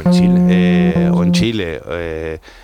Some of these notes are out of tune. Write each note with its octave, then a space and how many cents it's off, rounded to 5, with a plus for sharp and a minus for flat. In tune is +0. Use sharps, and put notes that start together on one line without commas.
F3 +40
F3 +5